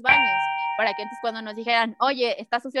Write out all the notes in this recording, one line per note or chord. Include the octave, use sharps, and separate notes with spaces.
G5 A#5